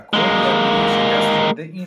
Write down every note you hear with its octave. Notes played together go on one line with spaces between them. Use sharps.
G#3 A#3